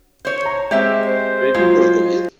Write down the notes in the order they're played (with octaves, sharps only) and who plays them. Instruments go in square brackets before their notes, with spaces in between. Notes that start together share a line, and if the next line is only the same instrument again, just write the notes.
[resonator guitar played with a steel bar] C5 C#5
[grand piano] A#5
[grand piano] G#3 C4 [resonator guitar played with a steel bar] G4 E5
[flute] C5
[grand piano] F#3 F4 [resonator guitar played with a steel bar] G#3